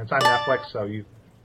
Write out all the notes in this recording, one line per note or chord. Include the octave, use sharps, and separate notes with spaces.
D5 A5